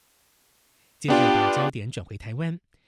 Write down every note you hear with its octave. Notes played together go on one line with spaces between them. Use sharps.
B3 D4 F4 G4